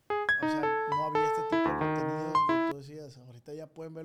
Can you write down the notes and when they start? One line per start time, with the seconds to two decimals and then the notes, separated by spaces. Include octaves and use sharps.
0.10 G#4
0.29 G#6
0.42 D#4
0.63 A4
0.92 B5
1.15 A4
1.52 E4
1.65 D2
1.81 D#3
2.00 D#3
2.35 C6
2.49 E4